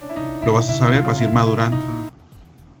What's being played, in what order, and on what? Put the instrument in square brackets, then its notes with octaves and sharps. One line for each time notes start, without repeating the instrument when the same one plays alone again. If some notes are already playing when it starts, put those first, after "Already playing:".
Already playing: [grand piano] C#4 D4
E4
[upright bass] C3 [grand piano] D#4
[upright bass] C3 [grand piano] E4
[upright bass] C#3 [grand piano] E4
[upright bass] C3 [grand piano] F4
[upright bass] C#3
[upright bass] C3 [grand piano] E4
[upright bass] C3
[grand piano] E4
[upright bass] C3 [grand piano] D#4
[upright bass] A#2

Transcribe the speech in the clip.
lo vas a saber, vas a ir madurando.